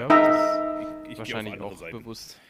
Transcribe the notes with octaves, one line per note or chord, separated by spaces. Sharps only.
D#4 D#5 E5 A#5